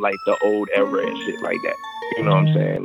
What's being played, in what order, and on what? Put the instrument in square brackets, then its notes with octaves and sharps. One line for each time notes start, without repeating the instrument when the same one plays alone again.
[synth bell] E6
A#6
C#4
A#3
A6
C#6
A5
A#4
D#3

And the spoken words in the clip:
like the old era and shit like that. You know what I'm saying?